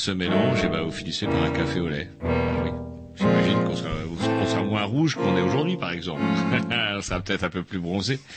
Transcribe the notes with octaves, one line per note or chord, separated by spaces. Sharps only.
G2 D#3 F#3 A3
E2 C#3 E3 G3 A#3
E2 B2 G3 A#3
A#2 F3 G#3 C4 F4
A2 E3 A3 C4
C#3 F3 A#3
G#2 F3 A3 C#4 F4